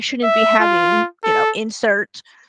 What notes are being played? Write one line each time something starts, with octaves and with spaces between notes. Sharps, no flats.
E5
F4
A4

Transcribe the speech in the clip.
shouldn't be having you know insert